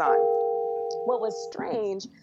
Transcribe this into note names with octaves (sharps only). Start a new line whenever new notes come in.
G#4 A#4 F5 G5